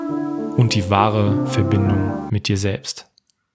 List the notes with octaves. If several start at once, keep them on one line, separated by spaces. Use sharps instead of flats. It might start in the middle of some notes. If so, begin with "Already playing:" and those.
Already playing: D4 E4
D3
A3
C4
A#2
C3 D4
A#3
C4
E3
C4
A#3
D2
A#3
G3